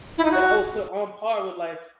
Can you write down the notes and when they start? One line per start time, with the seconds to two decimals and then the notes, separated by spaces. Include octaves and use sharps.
0.18 E4
0.25 D#4
0.31 F#4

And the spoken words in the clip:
that I would put on par with like